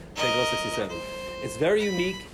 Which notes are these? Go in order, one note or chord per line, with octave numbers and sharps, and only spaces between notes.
A#4 D#5
C5
B5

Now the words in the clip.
Page one sixty seven. It's very unique.